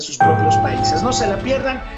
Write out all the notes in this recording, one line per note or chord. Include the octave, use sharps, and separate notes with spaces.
A#1 G#2 G5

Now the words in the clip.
sus propios países. No se la pierdan,